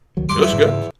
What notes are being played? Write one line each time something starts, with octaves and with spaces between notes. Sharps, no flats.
C#2 D#3 F#3
F#2 F#3 G3 C6 D6
E2 E5
G#2 C#3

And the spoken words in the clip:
det var skønt.